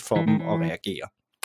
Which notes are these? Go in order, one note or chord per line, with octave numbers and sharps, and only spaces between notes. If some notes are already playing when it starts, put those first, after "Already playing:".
E3
D#3
E3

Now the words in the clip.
for dem at reagere.